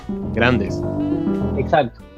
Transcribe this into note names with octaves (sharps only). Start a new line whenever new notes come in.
G3
F1
F2
F3
G1
G1
G2
E3
G3
E1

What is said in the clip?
grandes. Exacto,